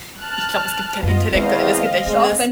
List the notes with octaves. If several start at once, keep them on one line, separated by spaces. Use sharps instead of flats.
A5 F6 F#6
F#2 A3 B3 F4 D#5
E2 D#3 G#3 C4 D#5 F5
G#3 A3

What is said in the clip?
Ich glaube, es gibt kein intellektuelles Gedächtnis. Doch, wenn